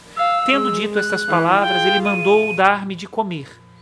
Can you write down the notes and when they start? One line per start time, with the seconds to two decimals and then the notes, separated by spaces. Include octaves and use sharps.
0.17 F5 E6
0.53 G#3
0.96 F#6
1.28 E3
1.60 F4 G#4 G5
2.05 D#7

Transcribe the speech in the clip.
Tendo dito estas palavras, ele mandou dar-me de comer.